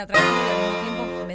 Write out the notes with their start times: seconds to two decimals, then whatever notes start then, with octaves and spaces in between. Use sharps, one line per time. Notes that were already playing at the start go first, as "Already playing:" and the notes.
0.14 F2 F4 D#5